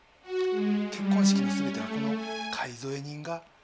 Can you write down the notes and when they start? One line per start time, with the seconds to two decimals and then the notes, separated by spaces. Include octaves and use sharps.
0.22 F#4
0.50 G#3
0.92 G3
1.29 C#4
1.70 A3
2.14 G#5